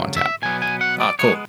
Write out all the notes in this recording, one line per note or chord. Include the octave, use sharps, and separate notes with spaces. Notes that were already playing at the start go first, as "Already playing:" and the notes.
Already playing: D2 C#3 F#3
E5
B2 F#3 B3 G#5
G#5
F#5
D5
G#3 B3 C#5